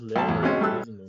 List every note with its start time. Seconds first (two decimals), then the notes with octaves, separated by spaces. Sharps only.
0.16 B1 A5
0.29 E2
0.43 B2 G#3 C4 C#4 F#4
0.61 G3 A3 A4 E6 F#6